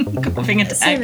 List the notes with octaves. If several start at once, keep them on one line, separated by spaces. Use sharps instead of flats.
G#2
C3
F2
B2